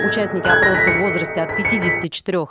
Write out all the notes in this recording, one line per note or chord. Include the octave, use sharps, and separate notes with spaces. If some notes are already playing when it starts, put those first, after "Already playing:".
Already playing: G#6 A#6
F#6
G#6
A#6
B6
C#7
B6
C#7
B6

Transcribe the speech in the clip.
участники опроса в возрасте от 54